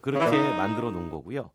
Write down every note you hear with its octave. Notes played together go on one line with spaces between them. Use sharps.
C#3
E3
A#2
D#4